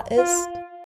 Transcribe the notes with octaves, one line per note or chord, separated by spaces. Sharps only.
F4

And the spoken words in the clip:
ist,